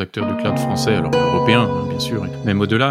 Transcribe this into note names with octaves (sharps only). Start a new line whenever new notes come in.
A#3 D#5
C#2 C4
B4 F#5 F#6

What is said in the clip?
acteurs du cloud français, alors européen hein, bien sûr, même au-delà.